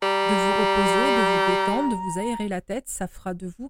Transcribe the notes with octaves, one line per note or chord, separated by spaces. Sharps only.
G3 A#5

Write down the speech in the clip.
de vous reposer, de vous détendre, de vous aérer la tête, ça fera de vous